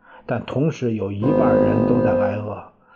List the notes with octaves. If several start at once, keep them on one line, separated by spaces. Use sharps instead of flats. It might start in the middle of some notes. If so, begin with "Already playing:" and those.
G#1 B3 C5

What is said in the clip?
但同时有一半人都在挨饿。